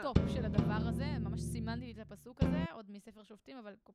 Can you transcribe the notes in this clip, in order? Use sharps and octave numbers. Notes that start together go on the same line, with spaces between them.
G#1 D#2 C#3 G3
D2 A#2 E3 G3
D#2 F3 C4